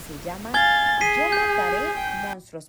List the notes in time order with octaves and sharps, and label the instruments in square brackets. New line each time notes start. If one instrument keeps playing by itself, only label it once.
[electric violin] F5 A6 [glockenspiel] G#5 G#6 G7
[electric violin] G#4 [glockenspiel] B6 C7 D#7
[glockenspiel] G6
[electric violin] G5